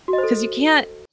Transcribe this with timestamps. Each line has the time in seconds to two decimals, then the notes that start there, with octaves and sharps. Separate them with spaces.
0.08 F#4
0.13 D#5
0.18 C5
0.23 A4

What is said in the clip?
Because you can't